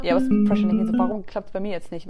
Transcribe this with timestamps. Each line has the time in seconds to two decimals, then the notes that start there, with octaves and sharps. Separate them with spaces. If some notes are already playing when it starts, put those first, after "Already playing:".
0.10 C4
0.31 G#3
0.52 G#3
0.72 A3
0.94 B3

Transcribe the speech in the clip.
Ja, aber es Pressure denke ich mir so, warum klappt es bei mir jetzt nicht?